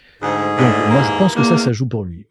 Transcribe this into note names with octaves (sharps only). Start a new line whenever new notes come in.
D2 G#2 G#4
A2 D3
D#2 E3 A#3
E2 A#3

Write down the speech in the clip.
Donc, moi, je pense que ça, ça joue pour lui.